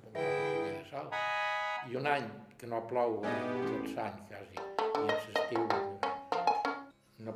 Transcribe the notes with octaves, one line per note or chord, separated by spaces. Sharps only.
D3 E3 E4 G#4 B4 E5 G5 A#6
D#5 F#5 G#5 A#5 B5
B2 B3 D4 D#4 G4 G#4 D#5 E5
A1 C5
G3
A3
D3
D#5
D#5
C#4
G3
C#4
F3
G#5
C#4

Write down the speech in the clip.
un poc cuida de sal. I un any que no plou en tot l'any quasi, i en l'estiu no